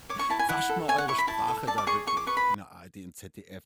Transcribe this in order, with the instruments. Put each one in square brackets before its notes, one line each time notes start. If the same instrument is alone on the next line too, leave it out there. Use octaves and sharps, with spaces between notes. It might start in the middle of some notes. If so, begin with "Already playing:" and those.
[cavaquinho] C#5 D6
C#6
E4 A5
G#5
E4 F#5
A4
C#5 G#5
F#5
E4 C#6
B5
E4 A5
A4
D5 A5
D6
G#4 C#6
G#4 C#6
D6
B4 C#6
B5